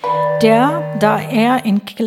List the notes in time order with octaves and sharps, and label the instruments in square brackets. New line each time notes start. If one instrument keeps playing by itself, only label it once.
[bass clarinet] D#3 [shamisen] B4 [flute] D5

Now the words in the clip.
der, da er in